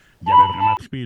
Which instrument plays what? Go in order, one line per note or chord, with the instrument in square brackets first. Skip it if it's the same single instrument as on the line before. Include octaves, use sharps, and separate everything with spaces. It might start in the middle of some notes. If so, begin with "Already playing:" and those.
[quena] A5
B5
A5